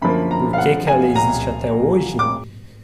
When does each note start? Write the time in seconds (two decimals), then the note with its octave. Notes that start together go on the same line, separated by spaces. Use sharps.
0.02 F#2 D3 F3 A#3 B5
0.31 A#5
0.53 F5
0.58 F#5
0.87 G#5
1.16 A#5
2.19 D6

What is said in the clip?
por que, que ela existe até hoje,